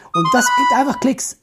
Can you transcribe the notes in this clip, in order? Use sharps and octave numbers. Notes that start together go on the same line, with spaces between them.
D#6
C6
F#6
B5